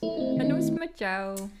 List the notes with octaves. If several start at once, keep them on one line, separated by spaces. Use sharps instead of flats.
A3 E4
C4 D#4
D#3
D#4